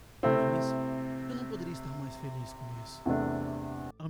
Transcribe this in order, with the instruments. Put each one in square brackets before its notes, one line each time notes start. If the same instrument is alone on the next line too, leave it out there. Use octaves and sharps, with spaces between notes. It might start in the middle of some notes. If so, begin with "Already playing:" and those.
[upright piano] C3 A3 C4 E4
E2 C3 A3 D4